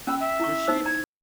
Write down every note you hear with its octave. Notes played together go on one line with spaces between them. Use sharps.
C#4 G5 B5 E6
E5
E4 A#5 C#6
D#4 C5 E6
A#5 G#6